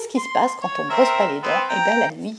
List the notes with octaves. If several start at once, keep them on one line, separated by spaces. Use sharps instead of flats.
C6
C#5
C4 A#4 E5
B3 C4
G5 A#5